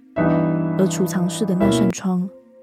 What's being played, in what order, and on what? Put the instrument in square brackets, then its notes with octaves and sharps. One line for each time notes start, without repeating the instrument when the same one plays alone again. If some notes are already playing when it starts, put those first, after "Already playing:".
[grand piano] G2 E3 G3 B3 D#4 E5
B2 A#3 C#4 E4 E5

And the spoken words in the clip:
而储藏室的那扇窗，